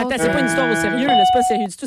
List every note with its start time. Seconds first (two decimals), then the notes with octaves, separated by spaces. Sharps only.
0.19 E3
1.09 F#5